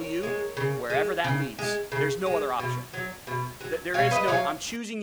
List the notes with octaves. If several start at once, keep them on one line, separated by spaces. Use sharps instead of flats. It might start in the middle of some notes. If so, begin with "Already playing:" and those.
Already playing: A#4 C#5
G#3
C#3
G#3
C#3
G#3
C#3
G#3
B2
F#3
B2
F#3
B2 C#5 F5
B4 D#5
F#3 C#5 F5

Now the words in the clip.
you wherever that leads. There's no other option. There is no, I'm choosing